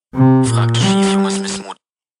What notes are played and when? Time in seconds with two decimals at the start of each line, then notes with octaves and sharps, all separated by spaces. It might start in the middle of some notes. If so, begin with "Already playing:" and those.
0.15 C3
0.49 A#2
0.82 G3